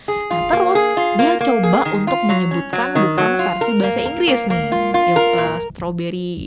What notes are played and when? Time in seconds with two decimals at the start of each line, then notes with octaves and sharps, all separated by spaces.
0.08 G#4
0.30 F4
0.53 A#3
0.75 G#4
0.97 F4
1.19 A#3
1.41 A#3
1.63 G#4
1.85 D#3
2.07 F4
2.29 F#3
2.51 C#4
2.73 F#3
2.95 D#3
3.18 F#3
3.39 F4
3.61 A#4
3.83 A#3
4.05 A#4
4.28 A#3
4.50 A#3
4.72 F4
4.94 F4
5.16 A#4
5.38 A#2